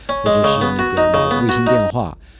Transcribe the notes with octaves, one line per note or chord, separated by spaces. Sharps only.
C#4
G#3
C#3
B3
F#4
D#4
C#3
B3
F#4
D#4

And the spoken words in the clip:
或者是那个那个卫星电话。